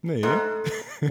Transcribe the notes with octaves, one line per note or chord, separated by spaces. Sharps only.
G#2 A3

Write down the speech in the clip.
Nee.